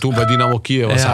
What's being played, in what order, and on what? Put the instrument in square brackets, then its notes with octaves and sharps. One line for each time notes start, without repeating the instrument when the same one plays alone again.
[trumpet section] E5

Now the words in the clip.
toen bij Dynamo Kiev was Ja.